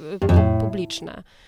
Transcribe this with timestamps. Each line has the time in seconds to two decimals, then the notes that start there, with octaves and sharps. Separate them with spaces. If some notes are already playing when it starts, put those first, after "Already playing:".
0.22 G2
0.29 F2
0.36 A2